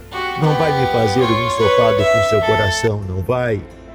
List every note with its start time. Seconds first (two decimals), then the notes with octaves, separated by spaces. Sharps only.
0.11 F#4 G4
0.42 B3 G4
1.20 F4 C#5
1.56 B4 C#5
1.98 E5
2.41 A4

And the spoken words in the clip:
Não vai me fazer um ensopado com seu coração, não vai?